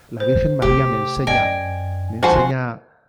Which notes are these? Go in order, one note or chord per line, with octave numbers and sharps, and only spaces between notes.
C5
C3 A3 G4
F#2 D5 D#5 G5 G#5
F3 F#4 C5 G#5 A5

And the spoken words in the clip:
La Virgen María me enseña, me enseña